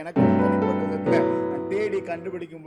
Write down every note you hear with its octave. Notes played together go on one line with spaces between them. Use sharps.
G2 F#3 A3 C4
B4
A4
A2 F#3 A3 B3